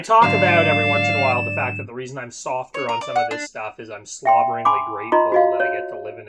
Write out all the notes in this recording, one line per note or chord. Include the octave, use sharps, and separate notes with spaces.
G#2 D3 F#3 D5 F5 E7
C#5
A#4
D5
F#5
D4
E5 G5 C6
G#5 B5 C6 D6
F4 D#5 A#5 C6
F#4 D#5 F5
C#5